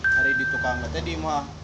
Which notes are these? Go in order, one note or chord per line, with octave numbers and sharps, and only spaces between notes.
G6